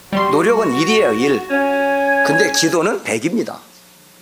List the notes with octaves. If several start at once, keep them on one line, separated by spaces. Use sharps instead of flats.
G3 F#4 C6
C#4 G#5